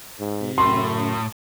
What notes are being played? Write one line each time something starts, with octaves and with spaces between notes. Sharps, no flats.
G#2
F#2 A2 C6